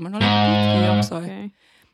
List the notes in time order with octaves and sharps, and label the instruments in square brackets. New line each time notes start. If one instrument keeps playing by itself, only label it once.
[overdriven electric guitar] G#2